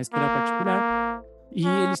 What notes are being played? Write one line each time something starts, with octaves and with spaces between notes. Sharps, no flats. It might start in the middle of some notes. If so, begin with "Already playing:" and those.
A#3
A#3
C#4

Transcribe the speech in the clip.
escola particular e eles